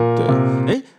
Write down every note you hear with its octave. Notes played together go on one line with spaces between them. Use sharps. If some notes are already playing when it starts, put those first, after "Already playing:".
Already playing: A#2 A#4
C3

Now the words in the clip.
对，哎，